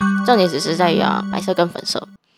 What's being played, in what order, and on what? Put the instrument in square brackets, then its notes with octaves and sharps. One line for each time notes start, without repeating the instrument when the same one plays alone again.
[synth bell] G3 C#6 F#6